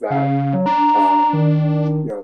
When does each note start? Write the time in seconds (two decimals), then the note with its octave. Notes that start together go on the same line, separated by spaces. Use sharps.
0.10 C#3 F5
0.53 F#3
0.66 D4 A#5
1.33 D#3